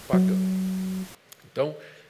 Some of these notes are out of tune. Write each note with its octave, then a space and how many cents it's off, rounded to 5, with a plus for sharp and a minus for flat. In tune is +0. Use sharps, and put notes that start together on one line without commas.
F#3 +25